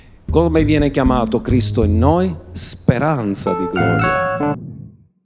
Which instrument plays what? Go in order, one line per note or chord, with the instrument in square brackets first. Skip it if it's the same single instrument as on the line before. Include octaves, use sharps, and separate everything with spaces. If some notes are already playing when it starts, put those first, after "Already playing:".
[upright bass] D#2
G#1
C#4
A3
G#2
F2
[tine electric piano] A4
A1 F5 F#5 F6
C#5 F#5 E6
D3 D4